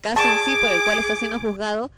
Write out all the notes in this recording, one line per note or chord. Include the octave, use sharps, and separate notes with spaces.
G#4 A5 D6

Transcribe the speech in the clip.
caso en sí por el cual estás siendo juzgado,